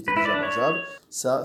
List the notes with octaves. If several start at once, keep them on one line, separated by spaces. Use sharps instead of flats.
B4
E4
D5
D4
C#5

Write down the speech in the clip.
était déjà mangeable, ça